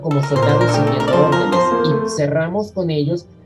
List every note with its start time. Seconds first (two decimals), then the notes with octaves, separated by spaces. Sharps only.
0.11 A4
0.23 A#4
0.35 A#2 C5
0.42 A#4
0.49 C5
0.55 D4
0.61 A#4
0.69 A4
0.74 A3 G4
0.87 A4
0.93 A3
1.00 A#4
1.08 D5
1.13 F3 C5
1.32 F3 A#4
1.52 F3 C5
1.71 A#3
1.91 A3